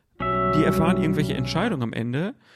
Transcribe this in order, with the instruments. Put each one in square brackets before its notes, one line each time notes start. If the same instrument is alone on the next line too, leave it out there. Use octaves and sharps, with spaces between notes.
[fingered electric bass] B1 [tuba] F#3 [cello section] G3 [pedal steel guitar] C#4 E5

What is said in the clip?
die erfahren irgendwelche Entscheidungen am Ende.